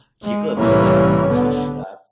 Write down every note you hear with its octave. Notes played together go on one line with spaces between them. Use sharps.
G#3
C2 A2 E3 G3 A#3 C#4
D3 B3